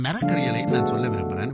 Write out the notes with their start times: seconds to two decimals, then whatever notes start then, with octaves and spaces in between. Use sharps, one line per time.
0.21 C#3 F3 G3 A3 D4 F5
0.67 G#3 A3 B3 F#4 A4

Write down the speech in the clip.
மரக்கறிகளை நான் சொல்ல விரும்புகிறேன்